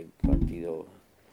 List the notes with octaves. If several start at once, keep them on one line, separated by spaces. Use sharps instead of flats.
C#4
E4
C4